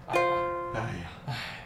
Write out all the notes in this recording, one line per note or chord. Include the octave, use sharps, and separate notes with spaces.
F4 C5